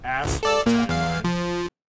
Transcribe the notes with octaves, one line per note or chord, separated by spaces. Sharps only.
G#1 C#2
A4 D5 E6
A#2 A#3
E2 F5
F3